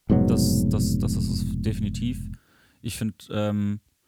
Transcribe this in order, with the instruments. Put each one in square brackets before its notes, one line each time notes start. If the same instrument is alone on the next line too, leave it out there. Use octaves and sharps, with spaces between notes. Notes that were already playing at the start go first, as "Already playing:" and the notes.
[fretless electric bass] F1 G#2 B2 F#3